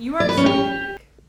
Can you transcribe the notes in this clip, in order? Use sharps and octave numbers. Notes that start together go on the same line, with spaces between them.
D5
B4
C#4
G4